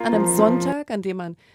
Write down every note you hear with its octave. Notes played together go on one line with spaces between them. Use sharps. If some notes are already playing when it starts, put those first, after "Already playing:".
Already playing: A#3 F4
F3
F3